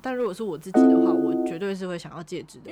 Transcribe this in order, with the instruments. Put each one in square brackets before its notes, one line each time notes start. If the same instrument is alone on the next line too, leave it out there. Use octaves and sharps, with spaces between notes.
[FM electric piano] C4 E4 F4 A4 D#5 F#5